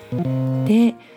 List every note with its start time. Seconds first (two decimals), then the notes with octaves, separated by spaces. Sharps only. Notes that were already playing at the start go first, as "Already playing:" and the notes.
0.12 B2
0.18 F3
0.25 C3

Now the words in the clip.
で、